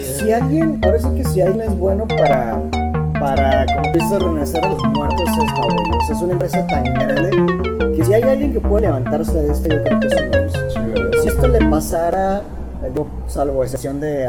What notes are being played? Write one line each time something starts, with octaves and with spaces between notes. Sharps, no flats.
D#2 C5
D#3
A3
D#2 D#5
D#2
D#3
A3
D#2
D#2
D#3 F5
D#5
F5
A3
D#2
D#2 F#5
D#3
A3
D#2 F5
D#5
D#2
F5
D#3
F#5
A3 A5
D#2 C6
D#2
F#5
D#3 A5
C6
A3
A#5
D#2
A5
A#5
A3 A5
A#5
A5
C#3 A#5
A5
A#5
F3 A5
A#5
A5
D#2 A#5
A5
A3
C#3
F3 F5
F#5
D#2
F5
A3 D#5
C5
C#3 C#5
F4
F3
F#4
D#2
A4
C2 A#4
A#2
A3
C2
C2
A#2
A3
C2
C2
A#2 C#5
D#5
A3
C5
C2 C#5
D#5
F2 C#5
C#3 C5
A3
F2 A#4
A#4
F2
A#4
C#3
A4
A3 D#4